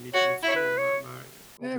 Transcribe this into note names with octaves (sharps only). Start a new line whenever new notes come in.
F#4 C#5
E4
C#5
B4
C#5